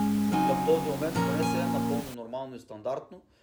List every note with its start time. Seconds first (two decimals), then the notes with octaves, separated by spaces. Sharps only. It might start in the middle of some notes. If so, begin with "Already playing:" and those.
Already playing: G#2 G#3 C#4
0.31 C#3 F#3 C4 D#4 G#5
1.15 A#2 F3 A#3 C#4 A#5
1.42 G#5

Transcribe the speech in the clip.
Към този момент поне се е напълно нормално и стандартно,